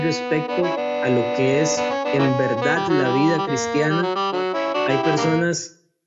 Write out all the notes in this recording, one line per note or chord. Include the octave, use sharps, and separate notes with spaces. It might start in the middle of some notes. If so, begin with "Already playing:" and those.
Already playing: B3
B3 D4
C#4 E4
B3 D4
B3 D4
C#4
B3 D4
E3 A#3 C#4
C#4
B3
G3
F#3
E3 G3
G3
A#3
G3
F#3
G3
D3 F#3
C#4 E4
D4 F#4
E4 G4
E4 G4
D3 G3 A#3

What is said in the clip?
respecto a lo que es en verdad la vida cristiana, hay personas